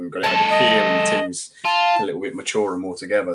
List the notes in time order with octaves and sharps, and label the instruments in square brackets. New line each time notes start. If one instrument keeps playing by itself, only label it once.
[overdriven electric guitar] G#3 A4 [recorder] A5
[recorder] D#5
[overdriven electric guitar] F4 [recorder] A5